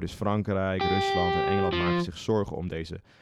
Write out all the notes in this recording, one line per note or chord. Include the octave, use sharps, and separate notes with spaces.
G4
F3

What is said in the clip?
Dus Frankrijk, Rusland en Engeland maken zich zorgen om deze